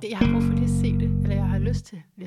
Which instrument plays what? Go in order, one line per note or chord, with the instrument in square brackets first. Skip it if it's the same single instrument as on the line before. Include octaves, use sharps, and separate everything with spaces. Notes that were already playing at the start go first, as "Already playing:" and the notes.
[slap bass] F#1 A#3